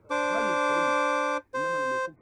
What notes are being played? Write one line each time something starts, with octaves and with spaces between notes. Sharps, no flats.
D4 C5 D6
C5